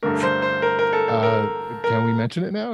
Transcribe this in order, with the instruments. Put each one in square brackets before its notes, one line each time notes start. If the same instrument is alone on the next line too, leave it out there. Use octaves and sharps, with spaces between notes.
[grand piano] G2 D3 A3 A#4
C5
C5
A#4
A#4
A4
A4
A#4
A#4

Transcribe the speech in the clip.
Uh, can we mention it now?